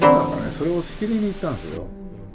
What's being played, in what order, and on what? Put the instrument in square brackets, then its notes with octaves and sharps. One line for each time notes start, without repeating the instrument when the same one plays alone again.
[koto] A#2 D3 E3 C4 E4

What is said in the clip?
僕なんかねそれをしきりに言ったんですよ、